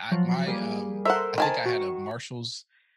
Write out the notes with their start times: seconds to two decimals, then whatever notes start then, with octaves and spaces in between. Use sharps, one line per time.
0.11 F3 F#3
0.46 G3 A#3 G#4
1.05 A4 A#4 C5 E5 F#5
1.38 D#3 G#5 A5
1.66 F#4 C#6